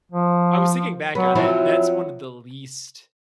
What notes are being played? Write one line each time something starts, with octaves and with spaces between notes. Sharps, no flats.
F3
F#3 B3
F3 F#3 C4 E4